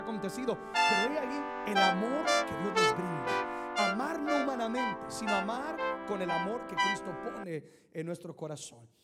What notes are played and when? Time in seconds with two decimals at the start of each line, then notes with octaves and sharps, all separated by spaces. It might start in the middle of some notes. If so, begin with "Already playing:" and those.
Already playing: A3 D4 G4
0.74 B3 D4 G4 F5 A5
1.74 A3 C4 E4 E5 G5
2.25 D5 F5
2.75 B3 D4 F4 A4
3.26 G4 B4
3.76 A3 E4 G4 D5 F5
4.26 D5 F5
4.77 A3 C4 E4 G4 G5 B5
5.27 F5 A5
5.77 G3 C4 E4 A4 C5
6.28 G5 B5
6.78 G3 C4 E4 G4 G5 B5